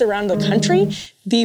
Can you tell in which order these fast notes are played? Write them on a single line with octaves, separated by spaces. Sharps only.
G#3 D#3 G3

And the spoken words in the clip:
around the country, the